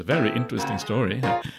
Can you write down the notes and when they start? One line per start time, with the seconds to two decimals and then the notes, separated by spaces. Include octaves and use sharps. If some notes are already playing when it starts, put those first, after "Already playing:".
0.11 A3 B3 C4 E4
0.57 A#2 C#3 A#3 C4 F#4
0.81 G#3
1.23 F4 G#4 A#4 C#5 D5 F5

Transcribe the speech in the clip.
a very interesting story, uh,